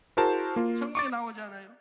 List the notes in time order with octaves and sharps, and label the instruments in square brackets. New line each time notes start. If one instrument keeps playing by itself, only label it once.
[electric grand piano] E4 F#4 G#4 A#4 C5 A5
A#3 F4
C#6 D6 A6